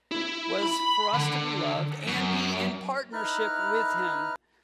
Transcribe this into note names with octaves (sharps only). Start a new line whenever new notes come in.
E4
B5
D3
F#2
D#4 E4 B4 A#5 F6 F#6